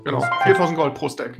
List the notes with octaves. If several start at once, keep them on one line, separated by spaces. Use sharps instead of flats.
F5
C6
G5